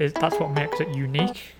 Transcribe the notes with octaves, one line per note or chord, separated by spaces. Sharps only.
E4
G#4
A4
B4
B3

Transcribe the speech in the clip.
is that's what makes it unique,